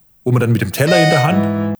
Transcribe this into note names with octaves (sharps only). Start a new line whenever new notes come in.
D#5 F#5
G#2 E3